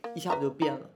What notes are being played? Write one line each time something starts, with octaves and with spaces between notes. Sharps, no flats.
A#3
B4 E5 A#5
D#4 A#5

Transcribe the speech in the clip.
一下我就变了？